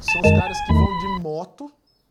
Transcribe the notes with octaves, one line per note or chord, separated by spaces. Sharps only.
A5
F#2 D#3 G#3 A5
G#5
E2 D#3 A3 B5